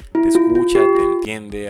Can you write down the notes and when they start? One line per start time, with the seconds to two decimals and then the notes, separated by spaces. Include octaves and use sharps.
0.15 E4
0.35 F4
0.55 F4
0.75 G4
0.95 F4